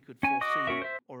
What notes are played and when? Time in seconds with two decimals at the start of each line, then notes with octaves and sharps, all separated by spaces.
0.23 C#4 G#5
0.41 F#4 D#5 D6 D#6
0.67 C#4 F#4 A#4 E5
0.82 C5 E5